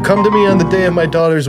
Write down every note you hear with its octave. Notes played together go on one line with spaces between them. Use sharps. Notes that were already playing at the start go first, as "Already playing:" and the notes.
Already playing: C#2 B2 G3 A#5
A#5 C6
B5 C#6
C2 A#2 F3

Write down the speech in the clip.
come to me on the day of my daughter's